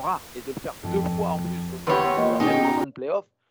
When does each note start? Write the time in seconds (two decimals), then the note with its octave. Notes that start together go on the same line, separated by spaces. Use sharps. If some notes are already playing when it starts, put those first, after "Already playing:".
0.83 F2
1.87 E2 G4 B4 C#5 C6
2.17 A#3 F4 D#5
2.40 B2 C#4 D#4 G4 G#4 G#5
2.64 F#4 A#5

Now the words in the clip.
rare. Et de le faire deux fois en plus au sein d'un même run playoff,